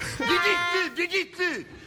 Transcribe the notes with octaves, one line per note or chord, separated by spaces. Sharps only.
A#4
G4
F4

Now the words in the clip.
Det är ditt liv, det är ditt liv!